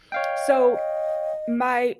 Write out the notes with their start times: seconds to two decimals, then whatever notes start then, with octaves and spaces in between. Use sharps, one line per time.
0.12 C#5 D#5 F5 G5
0.72 D#5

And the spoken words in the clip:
So my